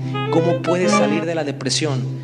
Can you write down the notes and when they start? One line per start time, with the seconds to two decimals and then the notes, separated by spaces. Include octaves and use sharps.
0.14 G#4
0.26 A4
0.38 B4
0.50 C5
0.67 E5
0.83 G#3 C5
0.92 D5
0.99 C5